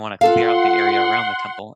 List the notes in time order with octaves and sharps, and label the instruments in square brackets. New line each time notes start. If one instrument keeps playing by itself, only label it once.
[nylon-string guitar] F4 A4 F5 [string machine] F#5 C6